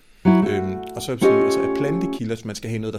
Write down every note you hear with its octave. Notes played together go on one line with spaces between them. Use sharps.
F#3 E4
A3 F#4
A3 C#4 F4 G4 D#5